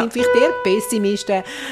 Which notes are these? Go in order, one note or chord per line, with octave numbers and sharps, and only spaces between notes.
B4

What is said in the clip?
sind vielleicht eher Pessimisten.